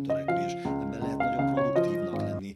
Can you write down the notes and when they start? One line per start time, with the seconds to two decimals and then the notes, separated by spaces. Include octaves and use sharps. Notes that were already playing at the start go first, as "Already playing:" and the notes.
Already playing: C#3
0.10 D#5
0.28 F3 F5
0.65 C#2
1.02 C#2
1.20 F5
1.38 C#3 F5
1.57 C#5
1.76 F3 D#5
2.13 G#1